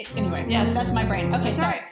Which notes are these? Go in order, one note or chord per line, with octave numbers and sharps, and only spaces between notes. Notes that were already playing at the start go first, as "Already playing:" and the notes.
F2 C3 C4
F2 C3 A#3
C2 A#2 F#3
F2 C#3 F3